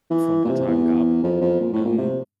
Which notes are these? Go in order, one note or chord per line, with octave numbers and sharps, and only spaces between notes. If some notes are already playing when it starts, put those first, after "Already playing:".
E3
A#2
C3
E2
F2
F2
A#2
A2
A#2
C3